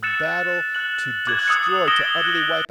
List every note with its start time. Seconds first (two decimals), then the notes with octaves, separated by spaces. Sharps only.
0.03 E6 F#6 A6 C#7 E7
0.75 F#6 F#7
1.27 D6 F#6 G#6 F#7
1.48 D#6 E6 F#6 C#7
1.88 D#6 A6 A#6 D7 E7 G7
2.24 F#6 E7 F#7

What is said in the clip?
battle to destroy to utterly wipe